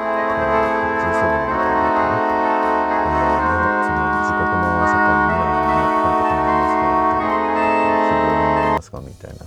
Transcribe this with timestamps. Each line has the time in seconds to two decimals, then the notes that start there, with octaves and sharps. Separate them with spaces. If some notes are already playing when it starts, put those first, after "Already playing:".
Already playing: A3 C4 E4 G#4
0.16 D#5
0.27 C#5
0.40 C5
0.52 A4
0.76 G#4
0.95 A4
1.00 G#4
1.15 G#4
1.31 A4
1.46 A3 C4 D#4 F#4 C5
1.58 C#5
1.83 A4
1.95 G#4
2.43 A4
2.90 G#4
3.14 A4
3.38 G#3 D#4 F#4 C5
4.81 D#5
5.28 A3 D#4 F#4 E5
5.52 F#5
5.68 E5
5.76 F#5
6.24 A5
6.47 C6
7.19 A3 C4 D#4 G#4 C#6
7.31 C6
7.43 G#5
7.55 A5
8.56 A5
8.62 C6